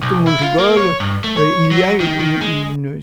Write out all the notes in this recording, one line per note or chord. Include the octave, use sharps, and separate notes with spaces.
B1
E4
F4
A#3
C#5
G2
A3
C#5
F#3
D#3
D#3
G#3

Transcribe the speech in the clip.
tout le monde rigole. Euh, il y a une, une